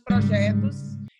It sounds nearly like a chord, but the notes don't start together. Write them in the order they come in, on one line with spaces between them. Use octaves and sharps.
G3 G#2 C#3